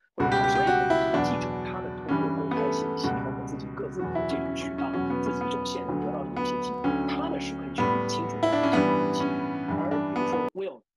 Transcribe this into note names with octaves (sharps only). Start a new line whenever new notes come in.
C#2 B2 G3 F#4
G4
G4
G4
F#4
E4
E2 B2 F#3 D4
G2 E3 G3 C#4
B3
A3
C#2 B2 G3 F#4
E2 B2 F#3 F#4
E4
C#4
C#4
C#4
C#4
E2 B2 F#3 C#4
B3
C#4
B3
D2 D3 F#3
B3
D2 D3 F#3 C#4
A2 G3 B3
E4
D4
C#4
G2 E3 G3 B3
C#4
G2 E3 G3
D4
B3
B3